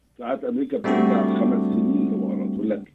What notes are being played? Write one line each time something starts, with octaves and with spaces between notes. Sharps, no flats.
G3 A3 C4 D4 F#4 G4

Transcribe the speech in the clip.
ساعات أمريكا بترجع خمس سنين لورا تقول لك